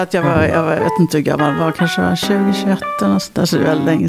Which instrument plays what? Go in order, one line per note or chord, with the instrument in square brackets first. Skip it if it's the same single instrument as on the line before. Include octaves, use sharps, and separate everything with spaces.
[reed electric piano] B5 G#6
F2 G#2 E3
D#5 D#6
A4 A5 B5
[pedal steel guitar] G#4 A#4
F#4 B5 F#6
G3 G#3 C4 D#4
D5 D6
[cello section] C#3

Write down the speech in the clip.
att jag var, jag, var, jag vet inte hur gammal jag var, kanske var 20-21 eller något sådär, så det är väldigt länge